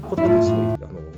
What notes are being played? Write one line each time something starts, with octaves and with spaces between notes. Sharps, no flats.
E4
A2 F4
A2